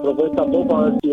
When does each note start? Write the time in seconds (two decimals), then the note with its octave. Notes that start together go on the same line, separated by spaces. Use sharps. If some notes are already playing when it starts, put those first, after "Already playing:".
Already playing: D4
0.33 C#4
0.47 C4
0.62 A#3
0.72 A3
0.81 B3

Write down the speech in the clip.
propuesta a Popa a ver si